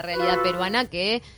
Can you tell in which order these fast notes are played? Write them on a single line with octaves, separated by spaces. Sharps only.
B4 F#4 F4 A4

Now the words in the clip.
realidad peruana, que